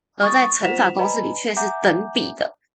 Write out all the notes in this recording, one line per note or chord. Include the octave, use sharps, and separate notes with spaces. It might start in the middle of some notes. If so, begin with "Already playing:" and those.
C#6 D#6 A6
F4 C5 F#5 B6 E7 F7
B4 D5 D#5 G#5 A#5 B5
E5 F#5 G#5 A#5 D6 G6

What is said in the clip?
而在乘法公式里却是等比的。